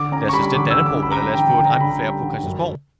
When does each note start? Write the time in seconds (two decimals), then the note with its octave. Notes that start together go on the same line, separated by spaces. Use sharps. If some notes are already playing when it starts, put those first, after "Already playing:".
Already playing: D3 D6
0.12 C#4 A#5
0.29 C#6
0.33 G3 B5
0.54 D3 D6
0.70 E6
0.76 D3
0.86 D6
0.97 C#4
1.02 B5
1.11 A#5
1.17 G3 B5
1.34 D3 G5
1.49 G5
1.59 D3
1.65 A#5
1.80 C#4 B5
2.01 G3
2.23 D3
2.43 F#2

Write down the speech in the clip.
lad os sætte Dannebro, eller lad os få et regnbueflag på Christiansborg.